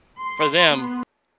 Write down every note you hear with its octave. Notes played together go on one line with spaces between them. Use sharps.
C6
B3